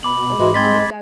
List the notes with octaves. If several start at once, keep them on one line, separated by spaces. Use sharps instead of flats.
B2 B5 D6 F#7
G#2 E3 G#3 F#4
G#3 C4 C6 G#6 A6 B6